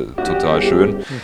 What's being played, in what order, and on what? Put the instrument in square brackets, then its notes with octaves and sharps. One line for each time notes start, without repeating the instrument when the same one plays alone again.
[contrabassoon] A#1 [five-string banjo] F#4 [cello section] G4
[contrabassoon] G1 [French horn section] C#4 E4 G#4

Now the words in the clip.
total schön,